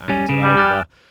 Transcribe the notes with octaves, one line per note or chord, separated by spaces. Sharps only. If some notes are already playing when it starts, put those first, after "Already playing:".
G3 C#4 G#5
C#3 D7 E7
G3
G4 F6 F#6 A6